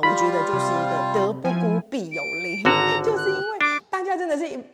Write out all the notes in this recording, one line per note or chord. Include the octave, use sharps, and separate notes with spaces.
G3 F4 B5
C3
F3 E4 G#5
D7
G#1 D3 F#4 A#5
F#6
D4 D6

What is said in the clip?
我觉得就是一个德不孤必有邻， 就是因为大家真的是